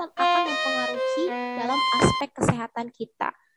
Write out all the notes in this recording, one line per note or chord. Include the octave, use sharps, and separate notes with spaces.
F4
D#5
C5
B3
C6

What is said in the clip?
akan mempengaruhi dalam aspek kesehatan kita.